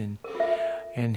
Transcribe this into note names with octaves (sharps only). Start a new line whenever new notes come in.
A#4
A4
F4
E5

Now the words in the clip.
and and